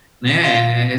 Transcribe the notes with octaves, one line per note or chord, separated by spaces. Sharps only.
F4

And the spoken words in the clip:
Né?